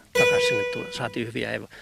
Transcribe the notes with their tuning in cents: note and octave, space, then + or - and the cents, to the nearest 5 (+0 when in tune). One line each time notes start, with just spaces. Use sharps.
B4 -10